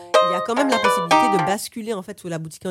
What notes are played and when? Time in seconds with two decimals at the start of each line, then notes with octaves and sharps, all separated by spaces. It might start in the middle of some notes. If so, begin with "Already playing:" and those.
Already playing: F3
0.14 C5 D#5
0.56 F3 G#3
0.72 C5
0.84 B4 D5
1.11 D#4 G4
1.39 F3